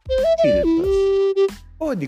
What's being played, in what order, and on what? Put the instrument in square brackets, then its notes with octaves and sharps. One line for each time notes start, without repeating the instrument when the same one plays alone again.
[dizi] C5
E5
E5
D5
E4
G4
G4